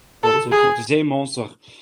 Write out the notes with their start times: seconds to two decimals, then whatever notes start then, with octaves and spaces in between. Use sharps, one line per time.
0.23 A4
0.52 G#4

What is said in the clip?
Dat een grote zeemonster.